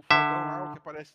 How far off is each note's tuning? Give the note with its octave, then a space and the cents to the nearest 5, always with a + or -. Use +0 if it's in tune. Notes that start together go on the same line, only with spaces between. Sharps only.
D3 +20 E5 +0